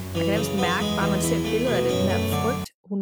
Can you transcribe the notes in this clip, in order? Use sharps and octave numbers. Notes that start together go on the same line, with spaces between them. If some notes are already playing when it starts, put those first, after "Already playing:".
Already playing: F#2
E3
C#3
E2 B3
G#3
E3
E4
A3
B2
F#2 C#4
A3
D3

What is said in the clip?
man kan nærmest mærke, bare man ser et billede af det, den der frygt, hun